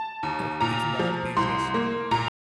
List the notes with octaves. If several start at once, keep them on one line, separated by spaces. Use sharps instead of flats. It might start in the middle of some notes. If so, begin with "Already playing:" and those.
Already playing: A5
D#2
A#2 A#5
F3
C2 C6
A#3
A#2 A#5